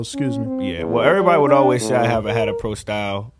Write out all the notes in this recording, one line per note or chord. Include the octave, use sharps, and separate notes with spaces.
C#4
C4
E2
G3
D4
A2
A#4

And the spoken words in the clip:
Excuse me. Yeah, well, everybody would always say I haven't had a pro style.